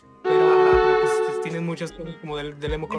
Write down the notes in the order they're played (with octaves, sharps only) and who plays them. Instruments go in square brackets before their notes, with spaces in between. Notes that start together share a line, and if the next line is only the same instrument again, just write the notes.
[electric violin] F#4 A4